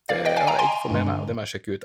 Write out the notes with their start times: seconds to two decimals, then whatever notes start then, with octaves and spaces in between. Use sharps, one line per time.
0.09 D5 F5
0.25 D#5 G5
0.36 F5 G#5
0.47 G5 A#5
0.59 G#5 C6
0.91 G2 D3 G#3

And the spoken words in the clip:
Det har jeg ikke fått med meg, og det må jeg sjekke ut.